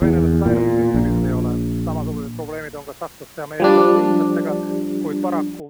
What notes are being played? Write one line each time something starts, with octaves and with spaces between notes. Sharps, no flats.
E2
A#2
A#1
F3 G3 D4